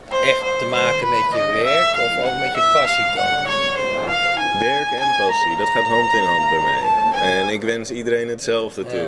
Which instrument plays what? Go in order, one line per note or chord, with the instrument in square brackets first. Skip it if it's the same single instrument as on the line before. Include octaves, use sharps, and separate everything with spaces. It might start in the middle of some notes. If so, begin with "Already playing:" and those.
[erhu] C5
C5
C5
B4
D#5
E5
F5
F#5
E5
F5
F#5
C#5
C5
F5
G#5
G#5
A#5
A#5
A5
G#5